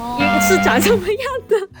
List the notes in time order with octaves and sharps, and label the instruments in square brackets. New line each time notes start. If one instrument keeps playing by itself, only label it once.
[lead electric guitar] G2 [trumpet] F5